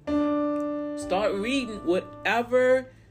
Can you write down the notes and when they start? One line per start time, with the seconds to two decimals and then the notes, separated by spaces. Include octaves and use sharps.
0.07 D4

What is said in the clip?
Start reading whatever